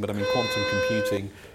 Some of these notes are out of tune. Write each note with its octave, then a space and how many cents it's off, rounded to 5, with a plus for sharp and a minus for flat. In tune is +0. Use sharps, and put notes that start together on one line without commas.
C5 -40